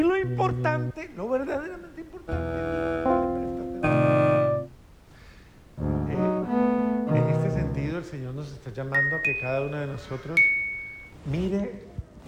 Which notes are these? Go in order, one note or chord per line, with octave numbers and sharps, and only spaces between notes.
B2
B1 E2 E3
C4 F4
A2 C3 D#3 D5
D2 G#2
F#3 D#4
A3 B3
B2 D#3
C#2
A#6
D#7
C#7